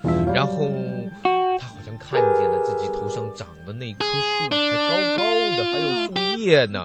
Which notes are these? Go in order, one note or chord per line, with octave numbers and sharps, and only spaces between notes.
E2 G2 B2 E3 F3 E5
F#3 G3 F5
F#4
G4 G#4 A#4 B4 G#5
G#4
D4
F4
G4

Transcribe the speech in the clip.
然后。他好像看见了自己头上长的那棵树，还高高的，还有哦树叶呢。